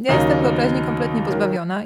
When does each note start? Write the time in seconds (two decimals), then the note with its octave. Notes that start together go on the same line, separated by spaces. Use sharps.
0.09 D#2 C#3 F#3 D#4
1.29 D#3 F#3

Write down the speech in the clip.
Ja jestem wyobraźni kompletnie pozbawiona